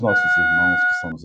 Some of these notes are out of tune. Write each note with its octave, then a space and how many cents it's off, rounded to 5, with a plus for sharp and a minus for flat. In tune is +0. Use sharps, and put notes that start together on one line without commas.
F#5 -35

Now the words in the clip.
nossos irmãos que estão nos